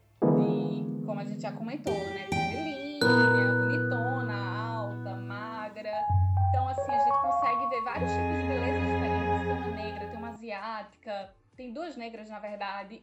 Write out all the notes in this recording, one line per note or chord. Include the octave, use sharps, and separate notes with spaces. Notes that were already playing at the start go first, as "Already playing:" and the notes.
D3 E3 F3 G#3 A#3 B3
G4
G5
A#2 F#3 B3 E4 A#4 F#6
G#5
F#2
G5
C#5
G#5
C#6
F5
C#6
F2 G#4